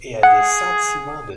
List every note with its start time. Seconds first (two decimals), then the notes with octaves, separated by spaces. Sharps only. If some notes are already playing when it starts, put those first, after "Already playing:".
0.23 G#4 F#5